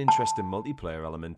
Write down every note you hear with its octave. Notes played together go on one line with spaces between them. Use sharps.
A5